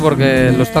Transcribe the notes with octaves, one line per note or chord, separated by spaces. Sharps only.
C3 E3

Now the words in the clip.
porque lo está